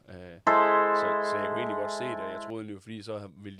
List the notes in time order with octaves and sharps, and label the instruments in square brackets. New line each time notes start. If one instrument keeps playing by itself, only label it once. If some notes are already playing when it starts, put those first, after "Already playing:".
[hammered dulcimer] G#3 E4 A4 C5